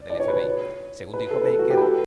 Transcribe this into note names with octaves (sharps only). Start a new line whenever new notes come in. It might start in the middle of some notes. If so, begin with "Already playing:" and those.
Already playing: D5
D5
C#5
B4
C#5
B4
A4
B4
A4
F#4
G4
B4
A4